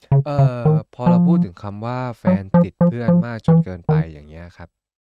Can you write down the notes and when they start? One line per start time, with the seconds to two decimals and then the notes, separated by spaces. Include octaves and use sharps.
0.12 C#3
0.38 C#3
0.65 D#3
1.06 F3
2.27 F#3
2.54 F3
2.81 F3
3.08 F3
3.48 E3
3.89 D#3